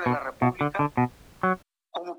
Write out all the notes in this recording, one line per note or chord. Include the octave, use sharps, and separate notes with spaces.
B2
B2
D3
D3
B2
F#3